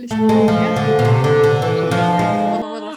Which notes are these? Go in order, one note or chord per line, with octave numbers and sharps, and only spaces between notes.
A3
G#3
F3
D3
B2
C3
D3
D3
E3
F3
G#3